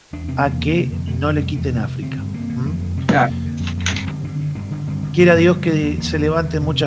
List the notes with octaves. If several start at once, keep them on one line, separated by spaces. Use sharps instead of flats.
E2 D4
C3 C4
C4
E2 A#3
C3
D3
F2
D3 A3
F2
C3 G3
E2 A3
C3
C3
D3 C4
G2
D3 A#3
D3
F2 A3
F2
C3 G3
A#3
C3
A#3
F2
D3
F2
F2
G2 C4
D3
D3 D4
G2
G2 D4
D3
G2 C4
D3
G2 A#3
G2
D3 G3
D3
E2 A#3
E2 A#3
E2 A#3
E3
E2 D3
E2
C3
D3